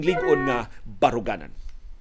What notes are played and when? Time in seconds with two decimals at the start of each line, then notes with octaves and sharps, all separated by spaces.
0.06 A#4
0.11 F5
0.16 B4
0.21 F#4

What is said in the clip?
ligon nga baruganan.